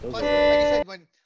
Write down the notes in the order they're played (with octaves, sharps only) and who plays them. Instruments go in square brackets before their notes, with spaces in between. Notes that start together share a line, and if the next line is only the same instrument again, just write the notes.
[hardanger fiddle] D4 B4